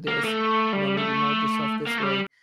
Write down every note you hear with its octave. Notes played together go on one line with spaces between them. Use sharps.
A#3
A3
G3
A3
A#3
A3
G3